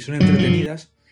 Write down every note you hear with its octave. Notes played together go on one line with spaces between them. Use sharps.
G2 D3 F#3
F3